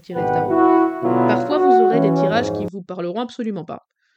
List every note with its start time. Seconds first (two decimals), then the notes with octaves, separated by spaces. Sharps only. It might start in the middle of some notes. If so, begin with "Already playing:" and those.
0.14 G#1 B2 D3 G4 B4 F#5
0.49 E4 F#4
1.02 B2 D3 F#3 B3 E4 F4
1.49 F#4
1.91 E3 C#4
2.30 F2 G#2